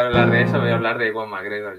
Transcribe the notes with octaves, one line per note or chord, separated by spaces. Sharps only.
A#2 F3 G#3 B3